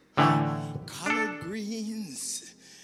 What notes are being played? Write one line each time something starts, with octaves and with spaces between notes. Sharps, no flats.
A2 D3 E3 A3
D4 A4